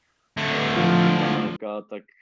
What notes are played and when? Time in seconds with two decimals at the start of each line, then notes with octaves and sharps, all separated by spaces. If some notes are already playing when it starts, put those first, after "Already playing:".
0.37 A2 D3
0.72 F3